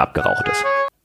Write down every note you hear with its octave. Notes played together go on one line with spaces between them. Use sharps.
F#5
G#4
C#5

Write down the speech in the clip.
abgeraucht ist.